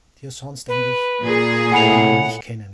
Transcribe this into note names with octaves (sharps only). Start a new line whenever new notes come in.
B4
A#2 G#4
A2 F#5 G#5 B5 F7